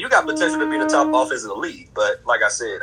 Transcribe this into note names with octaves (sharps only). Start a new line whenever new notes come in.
D#4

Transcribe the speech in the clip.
You got potential to be the top offense in the league, but like I said,